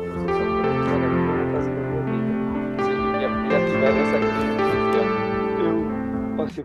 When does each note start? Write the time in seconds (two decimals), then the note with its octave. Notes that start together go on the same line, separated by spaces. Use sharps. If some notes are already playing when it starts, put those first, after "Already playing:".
Already playing: F2 A4
0.16 F3
0.28 G4
0.40 A3
0.63 C3 A4
0.87 F2
1.12 F3
1.35 C3
1.59 D4
1.83 C3
2.07 A3
2.30 C3
2.55 D4
2.79 A2 G4
3.03 D4
3.14 D5
3.26 A2
3.50 F3 C5
3.74 A2
3.86 A4
3.98 D4
4.22 A2 A4
4.46 D4
4.59 G4
4.70 A2
4.94 G3 A4
5.17 A2
5.42 D4
5.65 A2
5.89 C4
6.13 A2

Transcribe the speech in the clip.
você só pensa, caralho, o que eu vou fazer da minha vida? Vocês já, já tiveram essa crise existencial. Eu passei